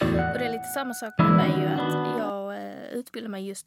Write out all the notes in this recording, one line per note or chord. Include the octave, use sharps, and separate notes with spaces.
E2 A2 F#4 D5
F#5
E3 G#3 B3 C4 D4 E4
D#3 C#4 F#4
B3 D4 F#4